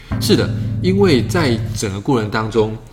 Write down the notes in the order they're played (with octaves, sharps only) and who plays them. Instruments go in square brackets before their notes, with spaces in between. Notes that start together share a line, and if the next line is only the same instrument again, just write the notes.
[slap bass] F#1 A2 G3 C4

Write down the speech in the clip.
是的，因为在整个过程当中，